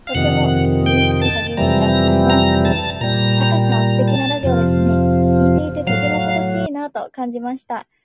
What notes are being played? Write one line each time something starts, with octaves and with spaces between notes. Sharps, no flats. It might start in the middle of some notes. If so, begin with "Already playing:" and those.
F5
F2 C3 D#3 F#5
G5
A5
F2 C3 E3 G3 A#5
A#5
A5
A#2 G3 A#5
A#5
A5
F2 C3 F3
A2 F#3 F5